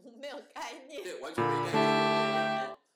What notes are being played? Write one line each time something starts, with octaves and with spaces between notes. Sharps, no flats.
A#2 D3 A#3 B5
D3 A3 E4 G4 E5 A5
G5